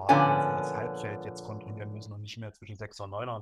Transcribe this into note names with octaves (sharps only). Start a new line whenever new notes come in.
A#2 D3 F3 B3 C#4 G#5